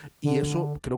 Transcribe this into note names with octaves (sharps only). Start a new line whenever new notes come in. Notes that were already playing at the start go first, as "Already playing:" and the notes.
D3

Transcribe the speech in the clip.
Y eso creo